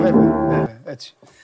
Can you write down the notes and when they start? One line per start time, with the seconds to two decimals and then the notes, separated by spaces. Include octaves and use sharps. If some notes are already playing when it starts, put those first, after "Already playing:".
Already playing: D#2 D#3 A3 E4
0.14 D#2 D#3 A3 E4